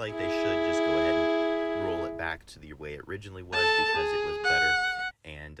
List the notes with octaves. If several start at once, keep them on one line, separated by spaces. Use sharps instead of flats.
E4 G#4
A4 A5
G#4
F#5